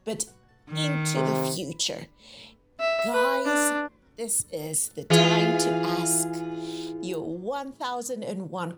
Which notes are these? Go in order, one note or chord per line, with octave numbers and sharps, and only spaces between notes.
D#3
C3
E5
B4
D4
E3 F4 G#4